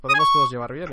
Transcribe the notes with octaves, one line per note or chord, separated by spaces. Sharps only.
D#6
G#5
C#6